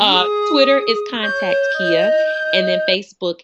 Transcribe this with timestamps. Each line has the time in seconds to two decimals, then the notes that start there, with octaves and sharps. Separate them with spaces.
0.13 G#4 D#6
1.23 C#5 G6
1.74 D#5